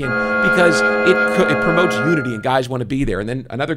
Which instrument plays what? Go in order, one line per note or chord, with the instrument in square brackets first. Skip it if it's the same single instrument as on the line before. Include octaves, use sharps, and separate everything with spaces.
[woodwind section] E2 G#2 A3 G#4 F6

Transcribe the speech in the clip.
in because it it promotes unity and guys want to be there." And then another